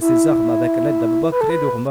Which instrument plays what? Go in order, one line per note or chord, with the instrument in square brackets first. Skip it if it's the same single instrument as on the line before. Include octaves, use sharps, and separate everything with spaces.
[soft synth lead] E4
B4
A4
B4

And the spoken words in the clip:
ses armes avec l'aide d'Abu Bakr et de